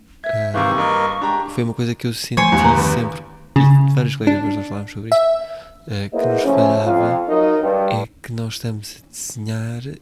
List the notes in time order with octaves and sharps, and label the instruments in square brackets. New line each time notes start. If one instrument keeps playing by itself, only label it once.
[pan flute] E5 [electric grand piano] G#6
[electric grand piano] C3 D#3 E3 [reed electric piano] G#4 F5 D6 [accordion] C5 [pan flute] C#6
[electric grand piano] G2 [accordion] A#3 A#4 D#5
[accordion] G#3 [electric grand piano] D4 G4 A#5
[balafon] E3 [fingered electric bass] F3 A3 [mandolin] C#5 G#5 C6
[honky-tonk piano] E2 G2
[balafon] D3 A#5
D#3
[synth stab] C#3
D4
E5
[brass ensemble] A#3 B3 E4 G#4 C5 D#5
C#3 F3 A3 C#4
F2 F4 F5
F#3 D#4 A#4 D#5
G2